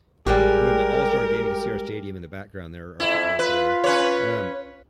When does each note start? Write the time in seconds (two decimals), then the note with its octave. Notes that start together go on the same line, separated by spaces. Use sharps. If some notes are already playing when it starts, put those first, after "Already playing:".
0.26 A1 G3 G#3 F#4 G4 A#4 G5
3.00 F2 E4
3.39 F4 B4
3.84 C#4 B4 C#5